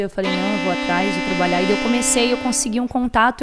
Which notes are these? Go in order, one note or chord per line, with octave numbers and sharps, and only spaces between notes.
C4 D4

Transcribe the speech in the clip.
Eu falei, não, eu vou atrás, vou trabalhar. E daí eu comecei, eu consegui um contato.